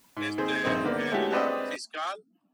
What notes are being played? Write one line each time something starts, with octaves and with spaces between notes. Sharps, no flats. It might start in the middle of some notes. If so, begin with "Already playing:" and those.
G#2
D#2 C4 G#4 C5
A#1 G2 D#3 C4 C5 D#5
D3 A#3 B3 D5
G#3 A3 C#4 E4 F#4 G4
C4 D4 B4 D5 D#5 G5